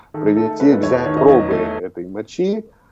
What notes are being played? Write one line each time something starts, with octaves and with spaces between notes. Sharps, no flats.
D#3 A4
A3 A4
A3 B4
E2 C#5
D#3 C#5
D#5
E2 C#5
A3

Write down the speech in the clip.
провести, взять пробы этой мочи, э,